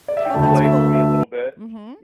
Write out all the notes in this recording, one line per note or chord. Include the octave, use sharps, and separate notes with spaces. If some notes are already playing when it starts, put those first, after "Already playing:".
D5
E5
G5
D2 D3 A3 A5
E5
E5